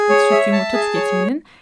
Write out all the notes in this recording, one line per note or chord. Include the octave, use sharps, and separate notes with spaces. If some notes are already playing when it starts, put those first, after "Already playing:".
Already playing: G#4
C#5
E5
A5
G#4
C#5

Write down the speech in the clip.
süt yumurta tüketiminin